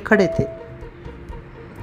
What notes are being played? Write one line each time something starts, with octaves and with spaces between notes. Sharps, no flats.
E5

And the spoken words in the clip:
खड़े थे।